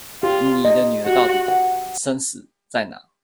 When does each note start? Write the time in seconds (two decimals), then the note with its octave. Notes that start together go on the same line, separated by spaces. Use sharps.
0.23 F4 G4
0.65 D#5
1.06 F#4 G4
1.48 F#5